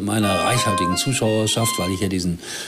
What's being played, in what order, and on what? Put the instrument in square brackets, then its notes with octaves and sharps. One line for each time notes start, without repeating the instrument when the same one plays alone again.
[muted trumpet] G4 [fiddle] D#5
[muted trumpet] C5
[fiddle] F5
A#5
C6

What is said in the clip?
meiner reichhaltigen Zuschauerschaft, weil ich ja diesen